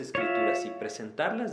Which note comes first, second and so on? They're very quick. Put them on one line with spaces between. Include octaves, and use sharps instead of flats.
C#5 F4 E5